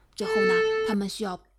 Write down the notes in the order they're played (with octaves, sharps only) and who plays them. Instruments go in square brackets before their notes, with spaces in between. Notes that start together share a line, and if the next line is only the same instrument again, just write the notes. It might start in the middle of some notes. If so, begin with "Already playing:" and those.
[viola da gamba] A4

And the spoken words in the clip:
最后呢，他们需要